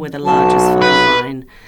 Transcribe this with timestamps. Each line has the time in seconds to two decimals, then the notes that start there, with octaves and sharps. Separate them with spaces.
0.25 B1 F#3 A5
0.82 B3 B4